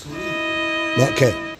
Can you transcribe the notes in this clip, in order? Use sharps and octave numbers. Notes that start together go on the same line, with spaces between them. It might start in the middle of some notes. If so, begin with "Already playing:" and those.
E4 D#5